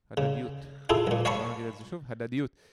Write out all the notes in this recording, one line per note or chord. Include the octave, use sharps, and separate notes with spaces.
C#3
E4 F4 G#4 A4
A#1 A#2
C#5 F5 G#5 A5 B5 C#6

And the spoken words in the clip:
הדדיות, בואו נגיד את זה שוב, הדדיות,